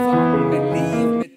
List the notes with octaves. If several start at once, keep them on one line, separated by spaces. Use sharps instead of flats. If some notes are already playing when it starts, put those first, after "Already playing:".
Already playing: B3
E3
C#3
D#4
E3
A#3